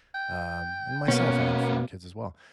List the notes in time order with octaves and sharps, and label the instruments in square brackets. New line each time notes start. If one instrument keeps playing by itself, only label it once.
[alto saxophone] G5
[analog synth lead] B2 [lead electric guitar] A#3 B3 [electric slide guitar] C#4